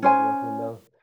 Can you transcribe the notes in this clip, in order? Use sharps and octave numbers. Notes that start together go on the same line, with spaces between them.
C#4 C5 G#5